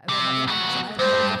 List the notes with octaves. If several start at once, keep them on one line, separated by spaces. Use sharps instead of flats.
C3
F2 F#4
G2 C5